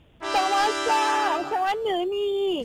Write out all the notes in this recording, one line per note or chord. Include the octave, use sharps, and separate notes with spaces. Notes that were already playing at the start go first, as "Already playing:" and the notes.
D4 E4 G4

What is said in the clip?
tak masak. Macam mana ni?